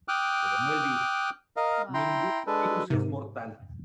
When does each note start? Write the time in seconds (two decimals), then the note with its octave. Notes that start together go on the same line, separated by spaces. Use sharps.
0.08 G5 D6 D#6 F6 F#6
1.56 A#4 D#5 F5
1.94 E4 G5 A#5 C6
2.47 G#3 D4 A4 B4
2.90 G#2 C3